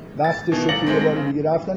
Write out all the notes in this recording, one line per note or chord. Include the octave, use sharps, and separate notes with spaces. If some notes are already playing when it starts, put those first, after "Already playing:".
A6
B2 D#3 E3
D#1 A3 D5 A#6 C#7 F#7
G#3 A3 C4
A#6
C#3